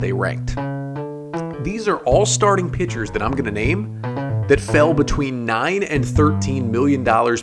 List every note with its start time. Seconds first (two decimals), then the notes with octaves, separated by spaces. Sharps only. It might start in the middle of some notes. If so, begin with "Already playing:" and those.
Already playing: B2
0.57 C#3
0.95 D3
1.33 E3
1.53 D3
2.11 B2
2.88 A2
3.07 F#2
3.26 E2
3.64 A2
4.03 B2
4.16 C#3
4.29 A2
4.42 G2
4.55 G2
4.68 A2
4.80 B2
5.95 B2
6.15 G2